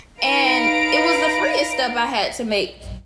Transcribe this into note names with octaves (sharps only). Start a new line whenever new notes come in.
D#4 B4 F5 A#5 D7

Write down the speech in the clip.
And it was the freest step I had to make